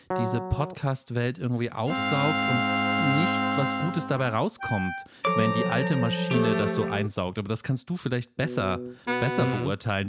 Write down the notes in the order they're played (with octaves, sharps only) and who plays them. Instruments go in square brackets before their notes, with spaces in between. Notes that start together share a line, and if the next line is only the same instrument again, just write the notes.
[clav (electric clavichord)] F#3
[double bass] G#2 C4 [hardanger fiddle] F5
[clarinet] G5
[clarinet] F3 [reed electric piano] F#3 A4 C#5 [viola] A#5 [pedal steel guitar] D6
[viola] A3 [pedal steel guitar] G4
[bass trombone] B2
[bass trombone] B2 [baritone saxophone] B3